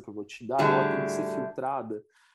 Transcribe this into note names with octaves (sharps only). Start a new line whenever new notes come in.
A2 D3 G3 A3 F#4 G#4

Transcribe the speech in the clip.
que eu vou te dar, ela tem que ser filtrada